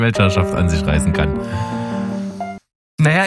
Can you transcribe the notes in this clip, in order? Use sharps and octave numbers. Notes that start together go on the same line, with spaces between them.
G3 D#5
G3
G3
G2
G2
G3
A#2
F3
A#2
G2
G2
G2
F5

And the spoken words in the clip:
Weltherrschaft an sich reißen kann. Naja,